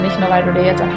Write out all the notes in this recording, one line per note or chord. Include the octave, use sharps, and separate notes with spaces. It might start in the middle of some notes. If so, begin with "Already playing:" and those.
Already playing: F2 D3 F3 D5 E5
F2 D3 F3 F4